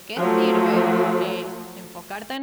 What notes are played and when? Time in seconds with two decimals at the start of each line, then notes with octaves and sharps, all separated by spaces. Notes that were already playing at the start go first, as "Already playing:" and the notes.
0.17 F3 F#3 A3